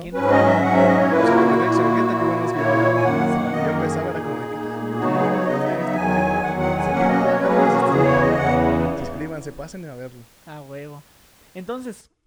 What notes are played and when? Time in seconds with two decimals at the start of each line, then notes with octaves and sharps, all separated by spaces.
0.14 G#2 F#3 C#4 B4
0.31 D#5
0.46 E5
0.63 G#2 F#3 C#4 F#5
0.74 E5
0.87 D#5
0.99 C#5
1.11 A#2 A#3 E4 B4
1.22 A#4
1.35 F#4
1.48 F#4
1.60 A#2 A#3 E4
2.08 A#2 A#3 E4
2.56 A#2 A#3 E4 C#5
2.97 G#5
3.04 F#2 D#3 A#3 F#5
3.29 F#5
3.52 F#2 D#3 A#3 D#5
3.65 A#4
3.78 G#4
3.89 G#4
4.01 A#2 A#3 D#4
4.50 A#2 A#3 D#4
4.98 C#3 F#3 B3 D#4 F#4
5.14 G#4
5.31 C#5
5.47 C#3 F#3 B3 D#4 D#5
5.63 E5
5.79 E5
5.95 E2 D#3 F#3 G#5
6.43 E2 D#3 F#3 F#5
6.60 F#5
6.76 G#5
6.92 B2 F#3 A#3 C#4 F#5
7.09 D#5
7.25 C#5
7.40 B2 F#3 A#3 C#4 B4
7.56 G#4
7.73 F#4
7.89 E2 C#3 E3 G#4
8.05 C#5
8.21 D#5
8.37 E2 C#3 E3 F#5